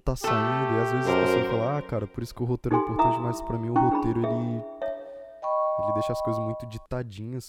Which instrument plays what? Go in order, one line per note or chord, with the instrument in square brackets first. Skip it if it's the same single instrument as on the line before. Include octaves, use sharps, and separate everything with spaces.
[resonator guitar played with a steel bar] A3 A4 [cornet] G4
[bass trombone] F#2 [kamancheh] A#4 C5
[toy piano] D#4 G4 A4 G#5 C6
E4 E5 A#5 D6 D#6
C#4 D4 E4 G5 C#6
D4 G#4 B5
G#4 E5
C#5 E5
[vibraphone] D#5 G5 B5 C#6